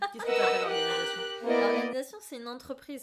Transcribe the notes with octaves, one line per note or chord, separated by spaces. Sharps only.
A#4 B4 D#5 F#5 E6
G4 A#4 F#6
A#3 B3 E4 A#4 D5 D#5